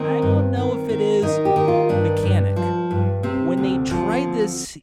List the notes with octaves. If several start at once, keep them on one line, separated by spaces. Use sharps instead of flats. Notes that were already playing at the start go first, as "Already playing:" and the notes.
Already playing: D#3 C4
G2
D#3
D#3
D#3 D#4
G4
D#3
F4
G2 D4
G2
F3
G2
C3 C4
D2
F3
D2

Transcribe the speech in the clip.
I don't know if it is mechanic when they tried this